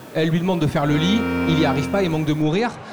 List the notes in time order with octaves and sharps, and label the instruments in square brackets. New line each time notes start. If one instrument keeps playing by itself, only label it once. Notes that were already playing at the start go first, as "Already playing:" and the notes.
[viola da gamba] F2 C4 A#4